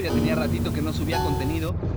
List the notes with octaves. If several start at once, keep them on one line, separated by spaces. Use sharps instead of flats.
E2 A#2
F#4 G#5 A5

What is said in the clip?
Ya tenía ratito que no subía contenido,